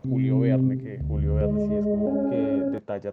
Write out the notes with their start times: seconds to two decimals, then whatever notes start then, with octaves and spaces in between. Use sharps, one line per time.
0.04 C3
1.00 D2
1.41 G#3
2.07 C#4